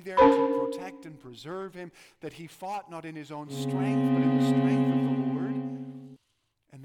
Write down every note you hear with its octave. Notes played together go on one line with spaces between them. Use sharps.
C#4 D4 A#4 C5 B5
C#3 B3 C4